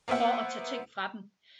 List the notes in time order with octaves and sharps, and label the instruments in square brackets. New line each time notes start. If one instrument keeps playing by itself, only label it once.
[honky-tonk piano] A#3 B3 C5 E5 F#5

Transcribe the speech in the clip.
for at tage ting fra dem?